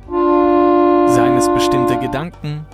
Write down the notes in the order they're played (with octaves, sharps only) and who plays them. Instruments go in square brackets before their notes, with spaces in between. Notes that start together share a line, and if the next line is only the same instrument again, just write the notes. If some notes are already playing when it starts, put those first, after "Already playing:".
[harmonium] D4 F4